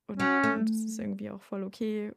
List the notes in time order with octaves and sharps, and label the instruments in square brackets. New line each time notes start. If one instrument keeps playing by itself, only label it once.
[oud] F#3 [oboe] C#4
[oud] A3